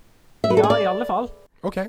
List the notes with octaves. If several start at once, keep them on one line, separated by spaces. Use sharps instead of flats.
E5
B4
A4
G#4
D5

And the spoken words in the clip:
ja, i alle fall. Ok.